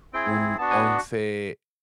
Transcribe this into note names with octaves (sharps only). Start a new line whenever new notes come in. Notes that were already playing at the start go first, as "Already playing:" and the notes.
C4 E4 G#4 G5
B3 D4 F#4 A5
G#5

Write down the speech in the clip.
un 11